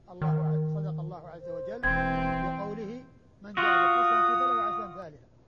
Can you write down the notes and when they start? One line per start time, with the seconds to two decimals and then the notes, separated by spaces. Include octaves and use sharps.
0.21 D#3
1.41 C5
1.83 E1 E3 C4 G#6
3.57 F4 F#4 D#6